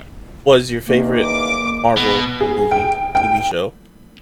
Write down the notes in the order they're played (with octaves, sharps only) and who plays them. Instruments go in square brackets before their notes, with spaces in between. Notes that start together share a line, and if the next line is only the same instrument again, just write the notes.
[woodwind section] E2 D#3 A#3
[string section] D6
[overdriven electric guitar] B2
[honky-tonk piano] G#4
G5
G5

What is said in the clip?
was your favorite Marvel movie, TV show?